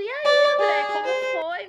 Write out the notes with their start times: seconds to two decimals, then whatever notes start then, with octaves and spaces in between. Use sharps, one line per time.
0.25 D5
0.59 G#4
1.05 C5